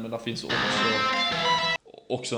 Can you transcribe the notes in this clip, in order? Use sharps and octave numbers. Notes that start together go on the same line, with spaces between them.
B1
G#2
C4
F5
E3
B5
E5